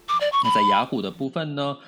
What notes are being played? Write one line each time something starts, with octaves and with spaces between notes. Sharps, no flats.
D6
D5
C#6
B5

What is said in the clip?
那在雅虎的部分呢？